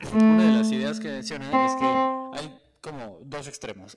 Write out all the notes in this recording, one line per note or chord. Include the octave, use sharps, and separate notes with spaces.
A3
C4
C4